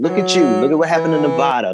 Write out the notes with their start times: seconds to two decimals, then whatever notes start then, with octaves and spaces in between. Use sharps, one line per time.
0.03 E3
0.10 F#3
0.96 E3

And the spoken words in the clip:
Look at you. Look at what happened in Nevada.